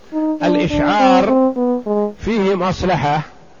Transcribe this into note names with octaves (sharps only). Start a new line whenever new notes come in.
D#4
D4
D4
C4
C4
B3
G#3